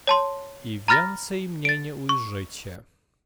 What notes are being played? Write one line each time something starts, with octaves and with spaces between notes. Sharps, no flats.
C#5 A5 C6
A#5 B5 F6 A6 A#6
A6 D7
C#6